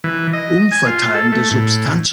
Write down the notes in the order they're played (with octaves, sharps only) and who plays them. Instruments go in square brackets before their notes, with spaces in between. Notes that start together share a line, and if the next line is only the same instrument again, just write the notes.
[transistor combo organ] E3
D#5
G#5
F4
A4
A3
A2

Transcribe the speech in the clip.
umverteilende Substanz